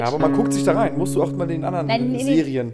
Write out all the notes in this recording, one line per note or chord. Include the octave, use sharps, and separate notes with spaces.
C#3 C#5